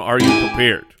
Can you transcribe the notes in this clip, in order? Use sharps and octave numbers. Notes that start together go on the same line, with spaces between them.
E4 G4 G#5